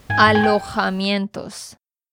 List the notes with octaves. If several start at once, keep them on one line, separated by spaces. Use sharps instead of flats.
G#2 G#5
G#2
G#5
G5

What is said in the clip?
alojamientos.